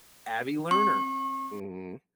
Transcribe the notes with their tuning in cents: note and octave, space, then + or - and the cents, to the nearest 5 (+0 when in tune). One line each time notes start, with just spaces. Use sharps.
C4 +25 C#6 -35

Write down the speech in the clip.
Avi Lerner. hmm